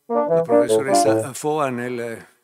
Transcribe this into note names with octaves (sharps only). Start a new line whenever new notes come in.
A#3 D4
E3
A#3 D4
A2
G3 D4 F4
A2